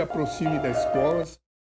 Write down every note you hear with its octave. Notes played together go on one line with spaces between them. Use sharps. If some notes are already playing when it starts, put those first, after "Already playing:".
F5
F5
E5
D#5
D5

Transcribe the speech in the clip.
aproximem das escolas,